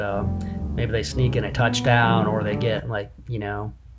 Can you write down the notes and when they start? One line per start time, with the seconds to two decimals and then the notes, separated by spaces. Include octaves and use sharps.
0.11 F1 G3
0.57 D2
1.08 C2 G#2 C#3
1.54 A#2 B3
1.98 C#3 E3 F#3 G#3
2.44 G2 D3